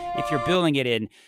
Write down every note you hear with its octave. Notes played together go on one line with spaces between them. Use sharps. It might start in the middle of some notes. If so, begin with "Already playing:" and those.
Already playing: F4
D5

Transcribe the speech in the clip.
If you're building it in